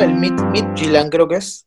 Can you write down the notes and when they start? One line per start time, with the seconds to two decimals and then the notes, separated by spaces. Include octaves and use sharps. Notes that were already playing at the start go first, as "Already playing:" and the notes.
Already playing: F3 C4
0.38 G2